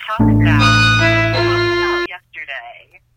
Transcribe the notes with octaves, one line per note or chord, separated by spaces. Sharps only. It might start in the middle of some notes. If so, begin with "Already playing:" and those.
A1 A3 D4
D#6 F#6
E4
F4